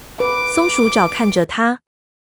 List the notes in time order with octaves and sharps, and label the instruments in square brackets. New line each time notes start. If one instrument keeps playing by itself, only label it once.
[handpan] B4 [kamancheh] D6